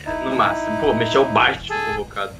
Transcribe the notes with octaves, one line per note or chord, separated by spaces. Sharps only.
D#4 E4
G#4 A4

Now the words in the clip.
No máximo. Pô, Michel Bastos foi convocado.